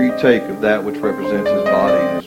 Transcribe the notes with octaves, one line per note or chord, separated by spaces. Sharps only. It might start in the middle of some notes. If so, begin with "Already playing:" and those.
Already playing: D3 G#3 G4 D5
C4 D#5
D3 D5
D3
D3
D3
D3
C4 C5
D3 C5
G#3
D5
G#3
C4 D#5
C4 D5
C4